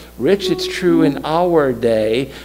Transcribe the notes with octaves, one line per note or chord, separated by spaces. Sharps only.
F#4
C4
C#4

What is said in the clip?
Rich, it's true in our day.